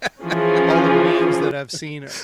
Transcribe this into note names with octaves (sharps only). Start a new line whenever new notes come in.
E3 F3 C#4 G#4